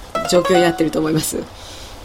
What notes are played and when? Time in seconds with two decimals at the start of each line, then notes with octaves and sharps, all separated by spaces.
0.15 E5
0.25 F5
0.35 C5
0.45 C#5
0.55 F#5